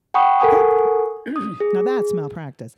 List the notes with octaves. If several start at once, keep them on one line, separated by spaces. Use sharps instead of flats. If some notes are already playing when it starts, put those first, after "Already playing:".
F#5 G5 B5 C#6 D#6
A4 A#4 F#5 G#5 C#6 D#6
D#6
G#4